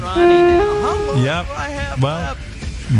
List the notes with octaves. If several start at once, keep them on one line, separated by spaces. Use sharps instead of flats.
F4
G#4